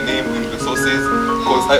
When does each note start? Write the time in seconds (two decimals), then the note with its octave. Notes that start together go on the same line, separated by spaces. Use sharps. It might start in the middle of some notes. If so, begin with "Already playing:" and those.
Already playing: C#3 F#6
0.08 D#4
0.25 A#3
0.42 A#3
0.60 C#3 D#6
0.75 C#3 G#6
0.83 F#6
0.94 C#3
1.06 D#6
1.11 A#3
1.28 A#4 C#6
1.46 F#4 A#5